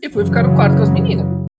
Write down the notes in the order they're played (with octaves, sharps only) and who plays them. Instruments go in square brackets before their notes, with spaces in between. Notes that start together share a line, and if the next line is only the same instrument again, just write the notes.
[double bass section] F#2 C#3 E3 F#3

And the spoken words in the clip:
e fui ficar no quarto com as meninas.